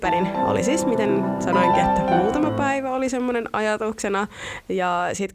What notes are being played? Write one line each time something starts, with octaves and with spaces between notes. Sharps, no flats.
E3 A5
G3
C4 A5
G3
C4
E3
C3
E3
G3
C3
G3 B5
C4 A5
G5
G3 A5
C4
G5
E3 F#5
C4
A2